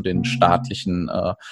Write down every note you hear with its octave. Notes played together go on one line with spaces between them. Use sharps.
C3 A#3 B3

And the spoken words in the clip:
den staatlichen äh,